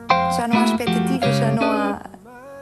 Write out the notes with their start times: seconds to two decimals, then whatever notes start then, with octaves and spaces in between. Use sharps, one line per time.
0.10 F2 C4 C5 F5 G5 C6
0.53 A3 A#3 E4 F#4 G#4
0.87 F3 A3 F#4 G4
1.22 C#3 G#3 G4 C#5 F5
1.61 C#4 D4 G#4 B4 D5 D#5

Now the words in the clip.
já não há expectativas, já não há